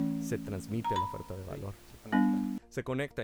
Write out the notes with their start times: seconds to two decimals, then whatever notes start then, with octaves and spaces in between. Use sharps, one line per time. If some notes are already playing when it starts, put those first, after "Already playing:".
Already playing: E3 A3 C#4
0.85 A#5
0.96 B5
2.12 G3 B3 D4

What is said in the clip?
se transmite la oferta de valor. se conecta. Se conecta.